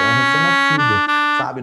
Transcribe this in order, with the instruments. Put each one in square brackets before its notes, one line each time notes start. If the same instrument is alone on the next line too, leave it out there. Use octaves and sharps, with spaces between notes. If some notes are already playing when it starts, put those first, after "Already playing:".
Already playing: [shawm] C#4
D4
D4